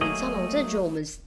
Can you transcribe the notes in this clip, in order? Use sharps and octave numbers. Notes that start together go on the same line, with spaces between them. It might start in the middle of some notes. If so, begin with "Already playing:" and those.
F#3 A3 A#3 G#4 D#5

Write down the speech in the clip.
你知道吗？我真的觉得我们。